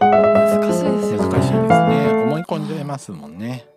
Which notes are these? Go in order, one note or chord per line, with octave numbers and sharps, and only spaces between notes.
G#3 F#5
E5
G#3
E5
G#3 E5
G#3
F3
G#3
G#3
F#2
C2
A3
E3 F5
A3
A3